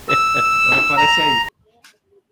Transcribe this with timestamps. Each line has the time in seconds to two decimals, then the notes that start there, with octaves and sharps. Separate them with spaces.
0.09 E6
0.97 A#5